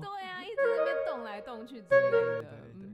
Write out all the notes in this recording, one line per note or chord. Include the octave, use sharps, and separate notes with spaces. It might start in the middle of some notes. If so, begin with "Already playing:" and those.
C#5
A#4
D#5
C#5
C#5
A#4